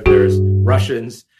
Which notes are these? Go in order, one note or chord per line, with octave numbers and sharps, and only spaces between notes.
G2 F#4 G#4